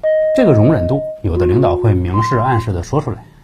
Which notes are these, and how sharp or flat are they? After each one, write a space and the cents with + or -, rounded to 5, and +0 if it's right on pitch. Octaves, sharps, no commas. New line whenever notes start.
D#5 +5
F4 +45
C6 -20